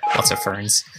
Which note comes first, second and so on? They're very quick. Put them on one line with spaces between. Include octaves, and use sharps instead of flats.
G#5 A#4 F#5 A4